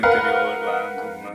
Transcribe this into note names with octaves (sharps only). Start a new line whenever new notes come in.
A#4 B4 F5 F#5